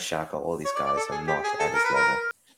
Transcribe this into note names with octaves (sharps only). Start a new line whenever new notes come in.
C#5
D5
D5
A4
G#4
G4
G#4
A4
A#4
B4
A#4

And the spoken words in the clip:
Xhaka, all these guys are not at his level.